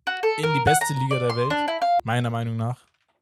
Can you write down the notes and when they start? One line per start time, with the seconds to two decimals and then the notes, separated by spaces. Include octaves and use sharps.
0.07 F#4
0.23 A4
0.43 A#4
0.67 F#5
0.81 A#5
1.11 D5
1.29 C6
1.50 D4
1.68 E4
1.82 F5